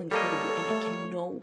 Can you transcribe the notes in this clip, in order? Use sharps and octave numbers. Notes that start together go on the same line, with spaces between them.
G3 A#3 A4 C#5 D#5
A3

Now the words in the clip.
incredible, and I cannot